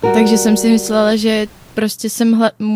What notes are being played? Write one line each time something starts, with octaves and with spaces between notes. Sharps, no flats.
G3 F#4 A#4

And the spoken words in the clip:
Takže jsem si myslela, že prostě jsem hla,